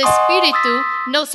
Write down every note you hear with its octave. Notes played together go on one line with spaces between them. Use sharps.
D#5 F#5 G#5 C6 C#6 D#6
C6 D#6 E6 A6 B6